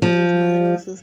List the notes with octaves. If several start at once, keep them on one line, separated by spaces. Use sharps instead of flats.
F3